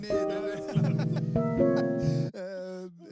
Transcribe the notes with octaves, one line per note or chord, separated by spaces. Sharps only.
D#4 G4 D#5
B2 D3 E3 A3
A#3 A#4 E5
A3 C4 F4 C#5
C3 D#3